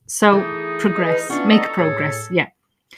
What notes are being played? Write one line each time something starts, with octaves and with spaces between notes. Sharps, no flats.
E3 A3 D#4 G#4
B4 D#5 F6
B3 C#4 D4 E4 F4 C#6
A4 D#5 A#5 C#6
A2 G#4 C#5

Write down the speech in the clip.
So, progress, make progress. Yeah.